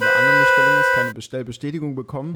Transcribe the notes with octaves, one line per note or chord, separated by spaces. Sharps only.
B4 C5 B5